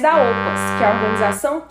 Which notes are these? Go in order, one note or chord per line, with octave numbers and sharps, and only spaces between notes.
G2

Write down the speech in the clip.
da OPAS, que é a Organização